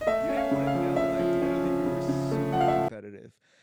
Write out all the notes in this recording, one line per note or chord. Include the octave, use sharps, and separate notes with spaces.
D#5
A3 E5
C#4
F5
C#3
F5
F3
C#3 E5
F3
C#4
F3
C#3
C#3
A3
F3 F#5
F5
E5